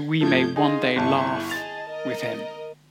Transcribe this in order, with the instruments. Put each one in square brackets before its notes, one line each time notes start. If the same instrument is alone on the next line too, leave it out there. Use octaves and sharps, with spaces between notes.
[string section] G2 G6 G#6 [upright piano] F3 A3 A4
[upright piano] D#4 G#4 [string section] D#5 F5 C6
[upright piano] G1 A5 [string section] E4 G#4 C#6
[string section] G#4 D#5 A5 [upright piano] A6 F7
[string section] A#4 D#5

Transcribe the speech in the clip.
we may one day laugh with him.